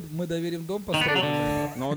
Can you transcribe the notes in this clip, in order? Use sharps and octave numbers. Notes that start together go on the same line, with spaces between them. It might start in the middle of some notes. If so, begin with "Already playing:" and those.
D#3
B3
D4
F#3
D3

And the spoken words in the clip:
мы доверим дом, построенный нами? Ну